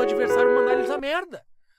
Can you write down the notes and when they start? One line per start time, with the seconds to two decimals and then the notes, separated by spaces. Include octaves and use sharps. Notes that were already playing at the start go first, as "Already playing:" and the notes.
Already playing: E4 F#4 G#4 C#5
0.23 G#4
0.30 B4
0.70 F#4